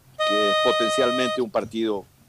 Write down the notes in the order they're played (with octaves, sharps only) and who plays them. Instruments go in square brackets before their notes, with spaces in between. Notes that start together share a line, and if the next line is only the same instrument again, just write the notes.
[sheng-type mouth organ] D#5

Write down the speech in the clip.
que es potencialmente un partido